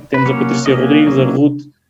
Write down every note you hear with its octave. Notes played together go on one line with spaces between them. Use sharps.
B4
F#3 A#3 C#4 C#5
F#3 A#3 C#4 D#5
F#3 A#3 C#4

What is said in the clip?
Temos a Patrícia Rodrigues, a Ruth